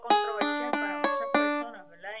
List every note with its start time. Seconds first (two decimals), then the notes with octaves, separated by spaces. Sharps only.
0.10 G#4
0.41 D4
0.73 D4
1.04 C#5
1.34 D4